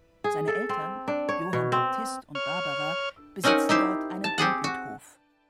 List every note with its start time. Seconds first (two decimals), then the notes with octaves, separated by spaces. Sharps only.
0.24 G#4
0.48 A4
0.69 C4
1.08 D4
1.29 C#5
1.53 B2
1.72 C4
2.35 C#5 F6
3.44 C4 C#4 D#4 A#4 F#5 G#5
3.69 D#4 E4 G4 C5
4.24 A5
4.38 C4 G4 G#4 F#5
4.64 F#4